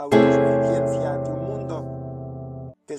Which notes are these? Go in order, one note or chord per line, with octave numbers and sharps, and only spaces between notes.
E2 C3 A3 E4 G#4 C#5